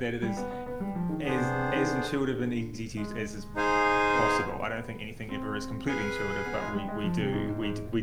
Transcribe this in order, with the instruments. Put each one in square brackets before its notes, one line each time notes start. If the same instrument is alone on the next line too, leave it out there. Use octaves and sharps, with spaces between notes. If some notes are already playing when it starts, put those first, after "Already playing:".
[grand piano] G3
B3
B3
B3
G3
F3
D#3
[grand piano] D3 [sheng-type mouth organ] B3 D4 G#4 C5
[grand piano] C3
C3
D3
D#3
D3
G#3
[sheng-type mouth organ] D#4 G#4 C5 F5 G#5
[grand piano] B3
C4
[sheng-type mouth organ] G#4 B4 F5 G#5
[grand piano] B3
G#3
G3
G#3
F3
C3
G#2
G#2
G#2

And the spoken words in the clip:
that it is as as intuitive and easy to use as is possible. I don't think anything ever is completely intuitive, but we, we do we we